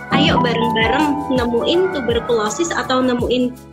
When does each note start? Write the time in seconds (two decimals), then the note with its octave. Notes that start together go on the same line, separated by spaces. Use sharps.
0.11 G2 E3 G3 B3 E4 G5
0.36 B5
0.61 A5
0.86 G5
1.61 D5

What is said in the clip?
Ayo bareng-bareng nemuin tuberkulosis atau nemuin